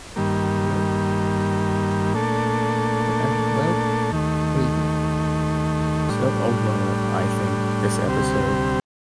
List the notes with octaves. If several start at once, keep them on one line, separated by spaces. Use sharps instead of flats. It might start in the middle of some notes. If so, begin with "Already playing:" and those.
G2 D#3 G3 A#3
A#2 A3 D4 A4
D#2 D#3 A3
A2 G3 D4
D2 C3 G3 C4 G4